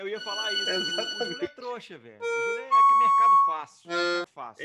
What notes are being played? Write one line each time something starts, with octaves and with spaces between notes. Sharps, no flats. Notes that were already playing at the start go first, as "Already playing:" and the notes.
F#6
A#4
C#6
F3